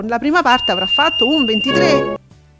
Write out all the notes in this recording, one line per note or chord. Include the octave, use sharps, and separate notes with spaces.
F7
C#2 B2 C#5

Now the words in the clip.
La prima parte avrà fatto un 23,